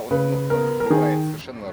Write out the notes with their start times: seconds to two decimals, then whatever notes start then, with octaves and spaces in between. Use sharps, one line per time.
0.11 C#3 B4
0.50 B3 A#4
0.80 A#4
0.90 D#3 G#4